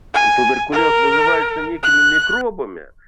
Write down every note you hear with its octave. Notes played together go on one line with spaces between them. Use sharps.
G#5
A#4
F#6